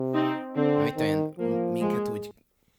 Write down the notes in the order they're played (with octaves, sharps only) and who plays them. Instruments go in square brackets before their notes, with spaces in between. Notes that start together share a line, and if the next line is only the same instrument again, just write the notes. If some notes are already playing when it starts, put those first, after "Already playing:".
Already playing: [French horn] C3
[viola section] C4 D#4
[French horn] D3 [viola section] C4
[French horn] D#3
[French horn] F3 [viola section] A#3
[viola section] G#3